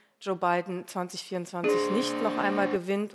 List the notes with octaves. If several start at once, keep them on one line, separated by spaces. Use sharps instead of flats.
D4 G#4 C5